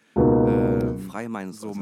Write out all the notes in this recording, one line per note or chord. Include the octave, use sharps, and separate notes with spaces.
C#2 B2 A#3 D#4